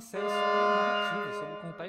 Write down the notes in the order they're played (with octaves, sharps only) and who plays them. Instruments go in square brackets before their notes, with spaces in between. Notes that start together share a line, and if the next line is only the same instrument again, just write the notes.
[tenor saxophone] G#3 [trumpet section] D5 F5